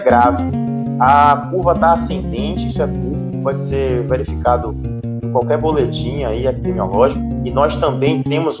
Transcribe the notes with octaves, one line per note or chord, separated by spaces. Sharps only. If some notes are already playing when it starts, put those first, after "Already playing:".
F2 A#3
F2 C#4
C4
C#3 A#3
C#3
C#3
F2
C3
C3
C#2
G#3
C#2 A#3
C#2 A#3
F#3
C#2 F3
C#2 G#3
C3 A#3
C#2 F#3
C3
C3
C3
C#3
D#2
C#3
D#2
D#2
D#2
C2
A#2
A#2
A#2
A#2
C2
F3
A#2 D#3
C2
C2
A#2
C2
F#3
A#2
C#2 A#3
C4
C#2 A#3
C3
C#2
C3
C3
C#3 C4
C#3 C#4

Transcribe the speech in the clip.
grave. A curva está ascendente, isso é público, pode ser verificado em qualquer boletim aí epidemiológico. E nós também temos